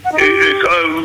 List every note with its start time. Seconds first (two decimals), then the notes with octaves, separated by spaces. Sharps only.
0.04 F#5
0.11 D#4
0.19 G4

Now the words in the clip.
ők